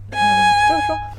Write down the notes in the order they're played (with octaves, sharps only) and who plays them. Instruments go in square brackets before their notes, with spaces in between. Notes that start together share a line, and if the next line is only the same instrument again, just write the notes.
[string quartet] G#5